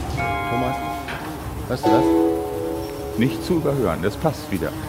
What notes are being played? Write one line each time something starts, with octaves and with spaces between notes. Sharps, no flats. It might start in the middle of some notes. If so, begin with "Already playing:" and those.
C3 A#3 F5 G#5 C6 F6 C#7
E4 G#4 B4 C#5 F#5 A5